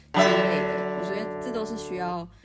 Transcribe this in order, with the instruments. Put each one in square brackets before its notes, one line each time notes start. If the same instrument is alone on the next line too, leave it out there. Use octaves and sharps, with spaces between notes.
[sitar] D3 F#3 E5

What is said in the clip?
之类的。我觉得这都是需要